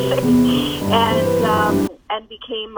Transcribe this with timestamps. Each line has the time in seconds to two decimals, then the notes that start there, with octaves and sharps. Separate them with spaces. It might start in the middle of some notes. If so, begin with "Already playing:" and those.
Already playing: C3 F#3 B4
0.23 E2
0.52 D3
0.81 G2
1.10 E3 C5
1.25 B4
1.40 F#2 B4
1.55 E4
1.69 G3 D4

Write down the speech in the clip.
six, and um, and became.